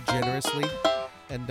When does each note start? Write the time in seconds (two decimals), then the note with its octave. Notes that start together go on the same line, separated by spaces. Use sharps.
0.08 A#4 C5 F5
0.22 F#4
0.45 G#4 A#4
0.63 C5
0.85 G4 C5 E5